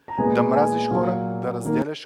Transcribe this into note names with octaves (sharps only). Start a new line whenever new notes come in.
A#5
A#2 G#3 B3 G#5
G#5
A#2 F#3 A#3 F5
D#3 A#3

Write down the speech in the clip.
да мразиш хора, да разделяш